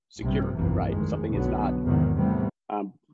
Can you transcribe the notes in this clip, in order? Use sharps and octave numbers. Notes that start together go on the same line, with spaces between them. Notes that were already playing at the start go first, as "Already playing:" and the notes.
A#1 G2 C3 G3
F1 B1 G2 C3 E3 A#3
F1 D#3 G#3
B1 D3 F#3 B3
E2 G#2 C3 D#3 F#3
A2 C3 E3 G3 A3 B3